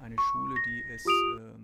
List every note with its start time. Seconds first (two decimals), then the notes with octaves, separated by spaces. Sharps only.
0.18 C#6
0.56 A#6
1.05 F4 G4 D#6 D7 F7